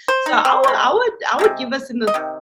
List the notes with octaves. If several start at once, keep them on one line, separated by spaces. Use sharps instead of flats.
C5
D#4
C4
C3 G#3
C3 D#3 G#3
D#5
C3 D#3